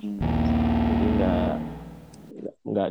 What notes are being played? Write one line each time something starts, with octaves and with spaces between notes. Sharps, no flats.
A#1 D#2